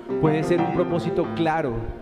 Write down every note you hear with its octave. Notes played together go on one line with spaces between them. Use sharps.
C3 G3
C2 F5
C3 F3
C2 G5
C3 F3
A2
G3
A2